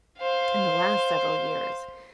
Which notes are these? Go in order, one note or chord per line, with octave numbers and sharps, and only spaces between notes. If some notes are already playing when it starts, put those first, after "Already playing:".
C5 F5